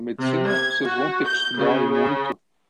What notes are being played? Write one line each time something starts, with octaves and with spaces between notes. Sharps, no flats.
C3
G#6
F#4
G6
C#3
C#3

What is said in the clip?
Medicina vocês vão ter que estudar e muito,